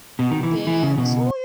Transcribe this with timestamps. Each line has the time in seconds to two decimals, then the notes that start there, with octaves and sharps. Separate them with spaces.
0.19 B2
0.31 D#3
0.43 E3
0.67 E3
0.83 C#3
0.98 B2